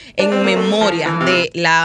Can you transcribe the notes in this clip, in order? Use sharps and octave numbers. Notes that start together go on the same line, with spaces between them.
D4
C4
A#3
A3
F3
E3
C3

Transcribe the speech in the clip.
en memoria de